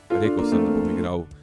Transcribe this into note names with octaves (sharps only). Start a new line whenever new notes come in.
F4 A4
D4 F4
A#3 D4
A3 C4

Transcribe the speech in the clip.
Rekl sem, da bom igral